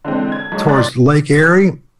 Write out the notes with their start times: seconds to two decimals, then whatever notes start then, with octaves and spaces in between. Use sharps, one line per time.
0.05 D3 E3 G#3 C4
0.32 G#6
0.52 B1 G#3 C#5
0.68 A2 D5 A#5 C6 F#6 A6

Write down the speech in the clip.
towards Lake Erie,